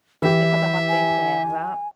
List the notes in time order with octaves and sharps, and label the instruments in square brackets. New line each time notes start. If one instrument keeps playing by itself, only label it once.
[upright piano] E3 G4 [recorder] E5
[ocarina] G#5